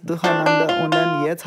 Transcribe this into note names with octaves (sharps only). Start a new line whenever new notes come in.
F3 A3 C4 D4
D4
F4
F4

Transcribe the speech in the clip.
durcheinander und dann jetzt